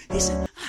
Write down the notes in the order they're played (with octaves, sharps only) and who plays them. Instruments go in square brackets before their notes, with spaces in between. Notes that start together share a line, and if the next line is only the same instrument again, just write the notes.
[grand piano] D2 D3 F#3 C#4